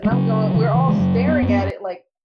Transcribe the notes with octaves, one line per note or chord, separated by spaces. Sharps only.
G#3
C#3 F#3
C#3 E3
E3
G#3
F#2 F#3
B3
F#2
B3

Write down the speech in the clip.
And I'm going, we're all staring at it like,